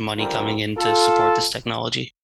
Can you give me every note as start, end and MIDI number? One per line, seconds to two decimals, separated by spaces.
0.17 0.55 50
0.17 0.55 53
0.17 0.55 55
0.17 0.55 60
0.17 0.55 65
0.17 0.55 70
0.77 1.45 65
0.77 1.45 69